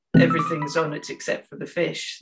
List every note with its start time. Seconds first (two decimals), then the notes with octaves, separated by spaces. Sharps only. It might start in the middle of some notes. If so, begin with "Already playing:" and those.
0.14 C3 E3 A3 C4 E4 F#6
0.30 E6
0.39 D6
0.46 D#6
0.62 B5
0.78 B5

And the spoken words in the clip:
everything's on it except for the fish.